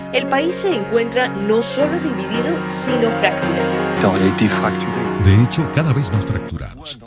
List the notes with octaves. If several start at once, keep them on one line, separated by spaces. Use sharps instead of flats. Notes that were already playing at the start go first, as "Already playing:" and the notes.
Already playing: C#3 F#3 C#4 D#5
C#3 F#3 C#4 C#5
C5
A#4
C5
C#3 F#3 C#4
C#3 F#3 C#4
C#5
C5
F2 D#3 F#3 C4 A#4
F2 D#3 F#3 C4 A#4
C5
F2 D#3 F#3 C4 C#5
F5
D#5
C#5
F2 D#3 F#3 C4 C5
C5
A#4
F#4
G#4
F#2 D#3 F#3 F#4
F4
F#4
F#2 D#3 F#3 F4
G#4
F#2 D#3 F#3 F#4
F#2 D#3 F#3 A#4
C#3 F3 A#3 C#4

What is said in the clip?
el país se encuentra no solo dividido, sino fracturado. De hecho, cada vez más fracturados.